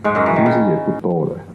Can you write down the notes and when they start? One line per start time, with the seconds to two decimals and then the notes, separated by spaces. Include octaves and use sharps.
0.04 G#2 G#3
0.15 F#2 F#3
0.26 E3
0.36 D#3
0.46 C#3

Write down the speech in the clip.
其实也不多了